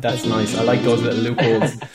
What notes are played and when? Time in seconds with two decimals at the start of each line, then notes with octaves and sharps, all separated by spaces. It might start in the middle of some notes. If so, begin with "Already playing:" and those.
0.09 D#4
0.24 F2 D#4
0.48 B3
0.52 F#2 D4
0.67 G#2
0.82 A#2
0.97 F2
1.11 B3